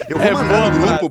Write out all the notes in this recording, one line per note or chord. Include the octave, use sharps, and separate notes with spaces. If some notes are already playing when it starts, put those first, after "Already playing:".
G2 G3
D#2 D#3
F2 F3